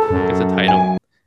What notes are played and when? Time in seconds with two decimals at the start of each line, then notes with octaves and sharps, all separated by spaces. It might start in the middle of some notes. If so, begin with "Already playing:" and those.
Already playing: A4 A5
0.10 F#2
0.68 G#5